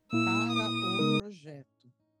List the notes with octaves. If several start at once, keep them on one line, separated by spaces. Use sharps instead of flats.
A#2 A#3 E4 E6
D#6
C#3 G#3 B3 D#4 A#4